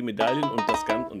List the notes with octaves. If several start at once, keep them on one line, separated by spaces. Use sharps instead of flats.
C#4
D#4
E4
D#4
E4
D#4
E4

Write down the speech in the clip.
Medaillen und das ganze und